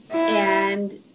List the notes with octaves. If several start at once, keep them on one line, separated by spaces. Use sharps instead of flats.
E4